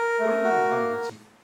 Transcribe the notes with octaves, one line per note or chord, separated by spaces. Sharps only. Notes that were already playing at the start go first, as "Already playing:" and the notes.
Already playing: A#4
A3
F#4
A#3